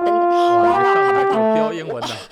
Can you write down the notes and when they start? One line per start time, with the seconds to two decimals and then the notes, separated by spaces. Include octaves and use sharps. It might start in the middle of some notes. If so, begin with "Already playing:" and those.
Already playing: F4
0.73 G4
1.33 A3